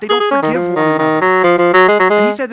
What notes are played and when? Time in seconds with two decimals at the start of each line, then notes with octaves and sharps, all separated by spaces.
0.10 G#4
0.20 G#4
0.31 C#4
0.43 D#3
0.55 F3
0.76 D#3
0.99 D#3
1.21 F#3
1.44 F3
1.59 F3
1.74 F#3
1.88 G#3
2.00 F#3
2.10 G#3